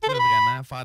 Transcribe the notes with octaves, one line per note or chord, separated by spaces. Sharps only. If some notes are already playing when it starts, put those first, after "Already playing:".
A4
C5
B4
B5